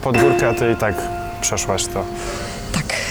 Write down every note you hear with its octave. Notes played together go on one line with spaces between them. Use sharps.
F4 E7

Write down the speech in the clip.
pod górkę, a ty i tak przeszłaś to. Tak.